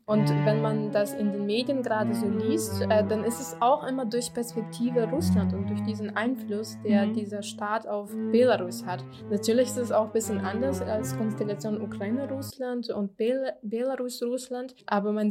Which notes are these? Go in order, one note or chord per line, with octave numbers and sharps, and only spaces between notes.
D3 D4
C#3 C#4
B2 B3
A#2 A#3
A2 A3
G2 G3
E3
E3
E3
E3
E3
F#2 F#3
G#2 G#3
A2 A3
A2 A3
A#2 A#3
C3 C4
A2 A3
G#2 G#3
G2 G3
F#2 F#3
C3 C4
D3 D4
A2 A3
G#2 G#3